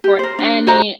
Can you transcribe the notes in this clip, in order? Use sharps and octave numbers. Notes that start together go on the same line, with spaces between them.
G4
A#4 C5
D4
F#4 C5 D#5 A#5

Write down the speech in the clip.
for any